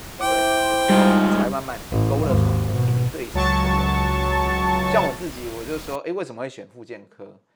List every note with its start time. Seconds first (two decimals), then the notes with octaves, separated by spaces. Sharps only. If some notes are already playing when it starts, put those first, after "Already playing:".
0.21 E4 C5 G5 D6
0.89 G#2 F3 G3
1.91 A1
2.24 G#1 D#2
2.72 B2
3.34 C#2 F#3 A5 C#6 A6